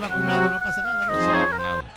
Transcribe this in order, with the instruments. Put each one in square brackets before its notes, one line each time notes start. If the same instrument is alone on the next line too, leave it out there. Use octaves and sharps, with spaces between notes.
[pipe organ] C3 F#3 C4 F#4 [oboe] F#5
[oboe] F#5
F5
[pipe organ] F3 C4 D#4 G#4 C5 [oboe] D#5
[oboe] C#5
A#4
C5